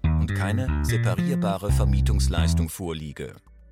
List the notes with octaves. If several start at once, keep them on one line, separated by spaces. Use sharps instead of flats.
D#2
G2
D2
A#2
F3
C2
E2